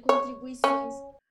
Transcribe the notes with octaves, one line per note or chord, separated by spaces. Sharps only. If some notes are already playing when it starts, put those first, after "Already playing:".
C#5
C#4